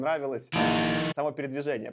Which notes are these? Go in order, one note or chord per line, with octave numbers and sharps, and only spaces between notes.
A#1 E3 D#4 D7